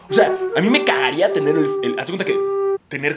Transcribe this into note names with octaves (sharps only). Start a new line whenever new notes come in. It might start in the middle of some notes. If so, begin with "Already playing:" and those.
G4
F#4
F#4
A#4
A#4
G4
G4
G4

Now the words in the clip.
O sea, a mí me cagaría tener el, el... Haz cuenta que tener